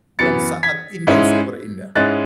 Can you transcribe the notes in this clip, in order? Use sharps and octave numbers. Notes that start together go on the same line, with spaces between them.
F#2 E3 B3 A6 C#7
G#6 B6
G#2 G#3 C#4 E4
G#2 G#3 C#4 E4 F#6 A6